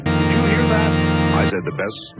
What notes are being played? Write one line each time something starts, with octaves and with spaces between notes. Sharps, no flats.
F2 D#3 A#3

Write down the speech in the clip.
Did you hear that? I said the best